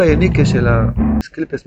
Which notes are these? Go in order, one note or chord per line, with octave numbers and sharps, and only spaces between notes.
C#2 A#2 D#3 F3
A#2 D3 F3 G3
A#1 G2 A#2
C#2 A3 B3 D4